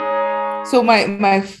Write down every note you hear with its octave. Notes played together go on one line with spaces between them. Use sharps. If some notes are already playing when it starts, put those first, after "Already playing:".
Already playing: G#3 D#4 G#4 C#5